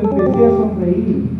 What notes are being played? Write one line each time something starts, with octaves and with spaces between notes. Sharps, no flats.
A4
C#4
D5
C4
G4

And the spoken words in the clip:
empecé a sonreír.